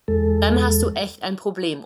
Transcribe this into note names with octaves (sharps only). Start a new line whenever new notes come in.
E2 G#3 A4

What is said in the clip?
dann hast du echt ein Problem.